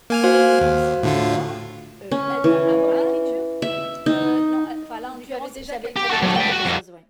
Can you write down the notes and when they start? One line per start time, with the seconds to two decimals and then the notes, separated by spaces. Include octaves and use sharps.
0.10 A#3 G#5 F6
0.24 F#4 C5 F5
0.61 D#2
1.03 A2 D3 F4
2.11 C#4
2.44 E3
3.62 E5
4.06 D#4
5.97 G4
6.10 F#4 A4
6.22 F#3 A3
6.36 B4 G5
6.52 F#4
6.65 F2 A#3